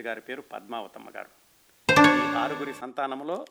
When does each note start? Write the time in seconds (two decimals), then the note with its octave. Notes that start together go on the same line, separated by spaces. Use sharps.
1.89 C5
1.96 D4
2.04 C#5